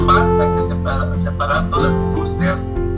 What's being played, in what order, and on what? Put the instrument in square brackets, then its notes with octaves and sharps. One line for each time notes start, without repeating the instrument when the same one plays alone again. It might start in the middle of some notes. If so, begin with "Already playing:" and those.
[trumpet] A4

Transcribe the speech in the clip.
falta que separar todas las industrias,